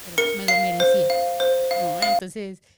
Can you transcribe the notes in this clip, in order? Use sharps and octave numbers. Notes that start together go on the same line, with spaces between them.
A#4 C#7
F5 C7
C5
F5
C5
F5
F5